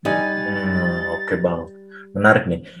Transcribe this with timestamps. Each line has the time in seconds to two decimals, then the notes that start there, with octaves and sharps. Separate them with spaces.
0.05 G3 D#4 B4 G#5 A6